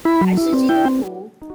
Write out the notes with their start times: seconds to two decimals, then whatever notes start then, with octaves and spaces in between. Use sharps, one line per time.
0.05 E4 B5
0.21 F#3
0.37 E4
0.52 C4
0.69 E4 G5
0.85 C4